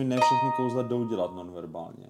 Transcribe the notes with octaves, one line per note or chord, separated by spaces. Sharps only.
D#5 A#5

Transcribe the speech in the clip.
že ne všechny kouzla jdou dělat nonverbálně.